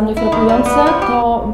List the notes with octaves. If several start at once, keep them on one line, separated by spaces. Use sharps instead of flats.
E4
D#3
G3
B3
F3
G4